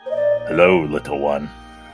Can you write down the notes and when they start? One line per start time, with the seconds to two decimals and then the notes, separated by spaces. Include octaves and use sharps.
0.06 C5
0.11 D#5
0.16 D5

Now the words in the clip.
Hello, little one.